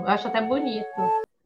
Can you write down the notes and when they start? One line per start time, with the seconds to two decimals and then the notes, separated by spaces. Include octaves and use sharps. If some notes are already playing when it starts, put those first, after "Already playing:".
Already playing: C#5 F#5
0.23 A4
0.60 C#5
0.92 G#5
0.97 A4 A5